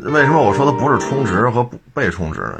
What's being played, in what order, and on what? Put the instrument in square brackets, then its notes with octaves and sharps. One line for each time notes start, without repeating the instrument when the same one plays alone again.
[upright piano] A4
[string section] D3 G3 D4 [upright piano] A#4
[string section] E3 A3 C4 G4